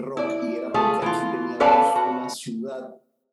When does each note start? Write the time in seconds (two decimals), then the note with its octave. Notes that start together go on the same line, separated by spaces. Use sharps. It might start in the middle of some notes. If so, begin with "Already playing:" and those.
0.17 E4 D5
0.74 A3 F4 G#4
1.02 E3 F4
1.60 C#4 A4 B4 D5 F5 A5
1.96 F#4